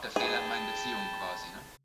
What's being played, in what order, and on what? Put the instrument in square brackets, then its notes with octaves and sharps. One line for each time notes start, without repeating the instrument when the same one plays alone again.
[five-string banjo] G#4 [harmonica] G5 A5 B5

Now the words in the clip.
der Fehler in meinen Beziehungen quasi. Ne?